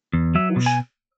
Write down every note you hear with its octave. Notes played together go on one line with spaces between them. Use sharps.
E2
F#3 E5
B2
G#5